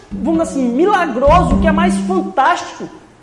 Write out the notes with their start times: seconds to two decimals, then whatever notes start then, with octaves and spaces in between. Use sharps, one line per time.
0.11 G3
0.34 F#3
1.27 E3
1.51 G3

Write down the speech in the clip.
vamos assim, milagroso, o que é mais fantástico,